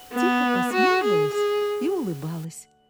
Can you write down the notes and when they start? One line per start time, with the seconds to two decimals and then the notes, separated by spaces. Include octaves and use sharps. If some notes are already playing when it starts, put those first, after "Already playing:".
0.13 B3
0.73 F#4
1.04 G#4
1.33 G#4